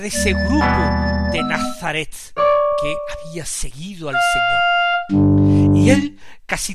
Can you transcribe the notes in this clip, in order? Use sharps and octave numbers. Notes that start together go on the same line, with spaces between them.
D#2 G3 A6
B2 E3 B3
G#3 B3 E6
C#5 D5 C#6
F5
G2 D3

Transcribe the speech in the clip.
de ese grupo de Nazaret que había seguido al Señor. Y él, casi